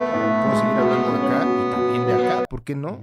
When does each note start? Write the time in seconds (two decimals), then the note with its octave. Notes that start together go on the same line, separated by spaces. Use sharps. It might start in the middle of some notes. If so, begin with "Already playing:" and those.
Already playing: A3 B3
0.14 A2
0.46 G#3
0.77 B2 B3
1.10 C#4
1.42 B2
1.74 B2
2.06 F#3 B3
2.22 B3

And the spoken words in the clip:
Claro. Puedo seguir hablando de ¿Por qué acá no? y también de acá, ¿por qué no?